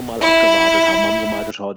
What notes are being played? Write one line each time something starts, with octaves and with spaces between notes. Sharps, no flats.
E4